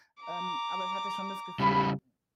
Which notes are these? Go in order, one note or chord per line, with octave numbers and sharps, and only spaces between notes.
A#5 D6
C#3 G3 B5